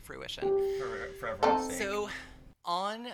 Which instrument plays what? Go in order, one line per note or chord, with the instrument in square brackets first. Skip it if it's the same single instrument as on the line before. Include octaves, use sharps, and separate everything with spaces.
[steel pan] G4
[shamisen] C4 D#4 A4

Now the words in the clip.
fruition for, for everyone's sake so on